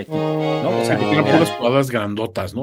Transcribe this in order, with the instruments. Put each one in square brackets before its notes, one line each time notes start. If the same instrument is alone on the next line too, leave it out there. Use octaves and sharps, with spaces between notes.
[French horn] D#3 [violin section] D#4 G#4 C#5
[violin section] C#4 G#4 C#5 F#5
[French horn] A#2 [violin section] A#3 F4 C5 F#5
[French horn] G#2 [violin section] F#4 A#4 D#5 F#5
[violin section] F4 G#4 D#5 G#5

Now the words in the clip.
equipo, ¿no? O sea, Sí, porque eran eran- puras jugadas grandotas, ¿no?